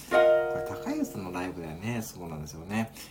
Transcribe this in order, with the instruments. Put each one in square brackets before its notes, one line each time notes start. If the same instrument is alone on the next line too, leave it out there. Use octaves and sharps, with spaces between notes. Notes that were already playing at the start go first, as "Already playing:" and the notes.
[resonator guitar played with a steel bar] F4 A#4 D#5 F#5